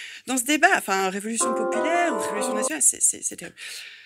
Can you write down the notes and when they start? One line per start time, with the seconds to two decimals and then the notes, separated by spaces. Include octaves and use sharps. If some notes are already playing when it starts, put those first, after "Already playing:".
1.40 C4 C#4 F4 G4
1.73 E4 B4 D#5 F#5
1.93 D#4 D5 F5 F#5
2.09 G#3 A3 D4 E4
2.36 B3 C4
2.48 G#3 C4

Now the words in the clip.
Dans ce débat, enfin, révolution populaire ou révolution nationale, c'est terrible.